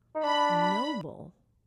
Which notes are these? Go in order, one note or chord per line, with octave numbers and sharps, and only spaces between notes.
D#4
D4 B5
B5